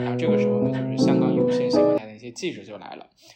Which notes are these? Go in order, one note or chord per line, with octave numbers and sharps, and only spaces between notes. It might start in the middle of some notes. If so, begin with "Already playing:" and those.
Already playing: B2
G#3 B3
C3
D#3 F#3 A3 C4
B3
D#4 G#4 B4 D5